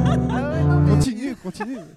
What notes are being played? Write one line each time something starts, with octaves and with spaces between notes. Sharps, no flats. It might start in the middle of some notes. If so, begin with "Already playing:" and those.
Already playing: D2 C3 F3 B3
F2 D3 F3